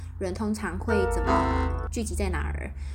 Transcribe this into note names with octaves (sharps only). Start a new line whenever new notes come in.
A#3 A4 A#4
C3 A3 B3 E4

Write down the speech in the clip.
人通常会怎么聚集在哪儿。